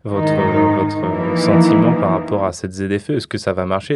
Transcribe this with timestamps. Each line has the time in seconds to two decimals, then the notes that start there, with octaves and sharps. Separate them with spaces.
0.11 G#2 D#3 D#4
1.00 E3 F3 A#3 D#4 E4